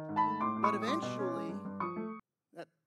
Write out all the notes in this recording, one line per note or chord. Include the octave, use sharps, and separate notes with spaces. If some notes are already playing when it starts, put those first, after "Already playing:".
Already playing: D#3
G#2
A5 B5
A3
A2 C6 D6
A2
C#6 D#6
A2
D#6
G3 C6 D6
B2
C#4
G#3
G2
G2
F3 C#6 D#6
A3